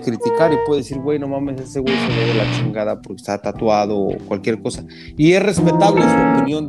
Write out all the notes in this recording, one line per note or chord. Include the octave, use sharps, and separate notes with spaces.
A#4
A#3 G#4
B1 D4
E3 F3 D#4
A#3 C#4 A4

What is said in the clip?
criticar y puede decir, güey, no mames, ese güey se ve de la chingada porque está tatuado o cualquier cosa. Y es respetable su opinión